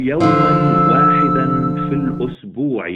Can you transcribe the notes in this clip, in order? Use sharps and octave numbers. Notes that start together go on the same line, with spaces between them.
D3 F3 E6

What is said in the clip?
يوما واحدا في الأسبوع